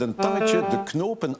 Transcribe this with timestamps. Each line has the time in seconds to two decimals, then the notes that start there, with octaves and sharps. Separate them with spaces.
0.19 G3
0.40 A3
0.62 G3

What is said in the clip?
een tangetje de knopen